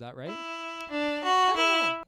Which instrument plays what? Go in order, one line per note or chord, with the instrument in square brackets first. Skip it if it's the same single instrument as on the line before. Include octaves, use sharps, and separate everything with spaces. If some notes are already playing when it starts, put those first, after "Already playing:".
[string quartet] E4
D4
F#4
E4